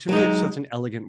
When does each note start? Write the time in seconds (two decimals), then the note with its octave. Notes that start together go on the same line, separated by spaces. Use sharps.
0.09 F#3
0.13 D#4
0.16 G#3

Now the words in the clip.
to me, it's such an elegant